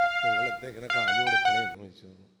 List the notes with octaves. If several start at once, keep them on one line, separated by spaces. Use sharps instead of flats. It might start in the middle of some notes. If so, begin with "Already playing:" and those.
Already playing: F5
F5
F#5
G5
F#5